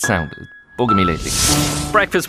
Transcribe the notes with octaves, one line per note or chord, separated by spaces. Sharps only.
G#6
E6
D3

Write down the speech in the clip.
sound? It's bugging me lately. Breakfast